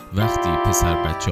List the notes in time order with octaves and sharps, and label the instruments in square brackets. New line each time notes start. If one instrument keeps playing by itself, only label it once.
[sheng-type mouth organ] E4 G4 D5 [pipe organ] F4 F5 C6